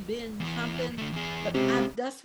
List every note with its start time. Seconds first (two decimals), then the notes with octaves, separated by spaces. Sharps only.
0.40 E2 E3
0.98 D3 A3
1.12 E2 G#4
1.54 C3 G#3 C#4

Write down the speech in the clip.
been something, but I, that's